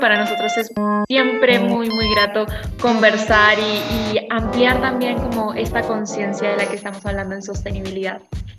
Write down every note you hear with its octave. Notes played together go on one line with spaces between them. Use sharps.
F5
G#3
A4
G3
C6
A3
G4
A#2 D#5
F3 G3 G#3 B3 G4
F3 F#3 G#3 C#4 E4
E2 G2 A#2 D3
D#3 F3 D#4 F#4
D#3 F3 A3 C#4 D4
F3 F#3 G4 A#4 B4 D5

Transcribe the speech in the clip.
Para nosotros es siempre muy, muy grato conversar y, y ampliar también como esta conciencia de la que estamos hablando en sostenibilidad.